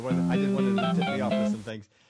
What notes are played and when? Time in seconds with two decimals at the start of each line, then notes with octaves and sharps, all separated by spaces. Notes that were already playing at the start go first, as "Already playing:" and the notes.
0.11 F2
0.34 G3
0.58 G3
0.78 F5
0.82 F3 E5 G5
1.02 G5
1.07 G#2 C#5 F5
1.31 G#3 C5 E5